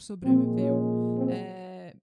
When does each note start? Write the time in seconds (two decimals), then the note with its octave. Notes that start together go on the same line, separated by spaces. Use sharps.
0.24 A#2 F3 G#3 C4
0.55 C#4
1.16 C4